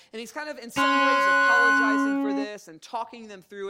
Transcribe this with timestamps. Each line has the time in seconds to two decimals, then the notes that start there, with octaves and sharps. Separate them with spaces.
0.78 C#4 C6 F#6